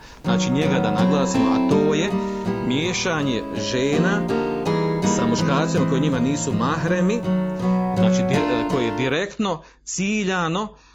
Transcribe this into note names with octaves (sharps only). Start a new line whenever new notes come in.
D#3 F#3 B3
D#3 F#3 B3
F#3 A3 C4 E4
F#3 A3 C4 E4
G3 A#3 D#4
G3 A#3 D#4
A#2 G3 B3 E4 G4
A#2 G3 B3 E4 G4
G#3 C#4 E4
G#3 C#4 E4
D3 F3 A#3 D#4 G4
D3 F3 A#3 D#4 G4
E3 G3 A#3 D#4 G#4
E3 G3 A#3 D#4 G#4
E3 G#3 C4
E3 G#3 C4
A2 F3 A#3 D#4
A2 F3 A#3 D#4
D#3 F#3 A3
D#3 F#3 A3
B2 F#3 B3
B2 F#3 B3
A3 D4 F4 A#4
A3 D4 F4 A#4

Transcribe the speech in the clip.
znači njega da naglasimo, a to je miješanje žena sa muškarcima koji njima nisu mahremi, znači koje je direktno, ciljano,